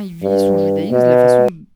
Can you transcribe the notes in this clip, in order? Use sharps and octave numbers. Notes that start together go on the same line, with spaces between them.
G2
B2